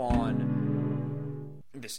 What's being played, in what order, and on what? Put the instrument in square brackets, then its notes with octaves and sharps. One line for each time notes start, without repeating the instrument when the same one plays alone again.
[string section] B2 D3 G#3 [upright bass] B3 C#4